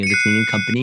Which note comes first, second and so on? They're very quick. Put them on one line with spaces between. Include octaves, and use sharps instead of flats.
C#7 D#7 C7 F#6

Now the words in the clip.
It was a Canadian company.